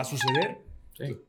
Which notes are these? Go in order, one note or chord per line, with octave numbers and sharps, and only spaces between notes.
G#5
A#5
G#5
A5